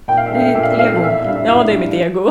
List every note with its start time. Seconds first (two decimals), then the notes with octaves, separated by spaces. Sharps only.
0.08 A#2 G5
0.17 F5
0.26 E5
0.31 A3 D4 F5
0.55 A#2 E5
0.63 F5
0.71 E5
0.77 A3 D4 F5
0.87 E5
0.95 F5
1.01 A2 E5
1.11 F5
1.20 E5
1.24 G3 D4 F5
1.36 E5
1.47 A2 F5
1.71 G3 D4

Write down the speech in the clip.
Det är ditt ego. Ja, det är mitt ego.